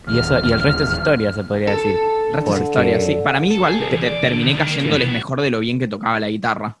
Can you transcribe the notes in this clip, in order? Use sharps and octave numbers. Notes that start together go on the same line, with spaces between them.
D#1 A#1 E2 F6
A4
D3
A4
G#4
C2
E2
D5
D3
D2
D#3
A#3
E3
B3
F#4